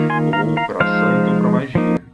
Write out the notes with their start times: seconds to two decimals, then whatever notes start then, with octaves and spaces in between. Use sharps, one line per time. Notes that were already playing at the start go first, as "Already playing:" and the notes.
Already playing: D#3 A#3 F4
0.10 G#5 C6
0.33 F5 A#5
0.57 F5 A#5
0.80 F3 G#3 D#4 C5 F5
1.75 F3 A#3 D#4